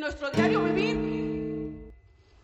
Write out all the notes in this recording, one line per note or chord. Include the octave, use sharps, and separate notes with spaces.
D#3 A3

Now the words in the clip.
nuestro diario vivir,